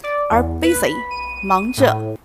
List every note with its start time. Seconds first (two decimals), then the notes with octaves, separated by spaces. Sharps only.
0.04 D5
0.31 E2
0.64 B4
0.82 B5
1.11 D#7
1.77 A2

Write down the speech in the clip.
are busy 忙着